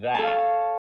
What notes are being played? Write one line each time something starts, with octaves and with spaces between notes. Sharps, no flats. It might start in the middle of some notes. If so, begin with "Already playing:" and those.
A4 C#5 F5 A5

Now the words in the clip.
that,